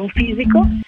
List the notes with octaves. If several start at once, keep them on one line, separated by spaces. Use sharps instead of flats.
B3
A3
A3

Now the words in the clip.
un fisico.